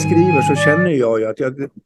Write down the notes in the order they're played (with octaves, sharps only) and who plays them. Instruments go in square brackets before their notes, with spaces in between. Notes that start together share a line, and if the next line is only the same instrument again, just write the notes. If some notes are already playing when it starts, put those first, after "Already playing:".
Already playing: [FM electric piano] G#2 D#3 G3 [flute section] G#5
[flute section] D5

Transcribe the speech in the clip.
skriver så känner jag ju att jag,